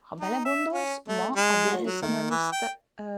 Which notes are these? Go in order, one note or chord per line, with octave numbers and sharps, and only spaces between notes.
D#4
E5
C#4
A3
G#3
F#3
D#3
E3
G5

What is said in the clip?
Ha belegondolsz, ma a business analyst